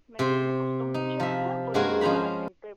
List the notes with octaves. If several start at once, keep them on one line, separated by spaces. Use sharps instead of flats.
C3 C5
D#4
F3 E5
G2 G#3 A#3 F#4 A#4 G#5
F3 C#4 C5 A#5 B5